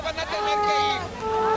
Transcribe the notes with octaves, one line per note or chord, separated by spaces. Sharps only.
G#4
A4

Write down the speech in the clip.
van a tener que ir.